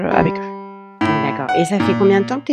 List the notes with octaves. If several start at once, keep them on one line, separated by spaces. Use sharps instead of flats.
G3
A2
F#5
A#2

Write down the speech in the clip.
avec eux. D'accord. Et ça fait combien de temps que tu